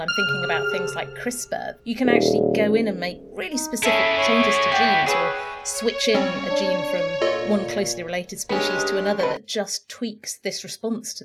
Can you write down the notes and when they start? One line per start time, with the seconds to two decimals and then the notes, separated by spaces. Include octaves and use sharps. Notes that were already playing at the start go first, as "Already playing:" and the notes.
0.08 F6
0.26 C#3
0.41 G4 D#6
0.71 A4 C5
2.05 D#1
3.51 D#4
3.83 C#4 E4 G#4 A4 E5 B5
4.19 C#5
4.72 F#4 D5 G5
5.06 G#4 B4 C#5 E6
5.71 C#5
6.15 G3 C4 C#4
6.50 D4
7.22 A#2 F4 A4 D#5
8.49 G2 G#3 B3 C#4 G4
9.19 B2 A3 C4 B4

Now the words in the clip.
I'm thinking about things like CRISPR. You can actually go in and make really specific changes to genes or switch in a gene from one closely related species to another that just tweaks this response to